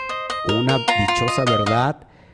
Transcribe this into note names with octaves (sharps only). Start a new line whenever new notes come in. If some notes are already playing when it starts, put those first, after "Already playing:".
Already playing: C5
D#5
D#5
A#4
A#4
F4 A#5
F4
D#5
D#5 F5
D#5 F5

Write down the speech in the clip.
una dichosa verdad,